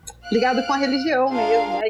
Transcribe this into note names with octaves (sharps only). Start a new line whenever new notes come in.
F5 F6 F#6 D7
D4 F4 G#4 A#4 F5